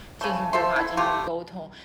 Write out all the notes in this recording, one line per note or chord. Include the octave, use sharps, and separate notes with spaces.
C#3 A3
F3 A4 E5 C6
E4
A3 F4 G4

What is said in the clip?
进行对话、进行沟通。